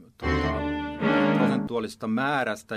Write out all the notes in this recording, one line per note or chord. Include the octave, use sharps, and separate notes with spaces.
D#2 D3 C4 F#4 C6
D4
D#3 G#3 A#3 C#4 D4